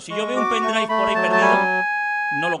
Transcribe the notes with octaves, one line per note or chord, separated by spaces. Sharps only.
G#3 C#6
F#4 D6
A3 C#6
A3 B5
F#3 A5
A5
G3 G#5